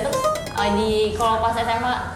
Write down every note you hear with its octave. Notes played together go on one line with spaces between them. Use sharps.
C5
D#5
E5
G#5
A#4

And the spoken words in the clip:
Terus uh, di kalau pas SMA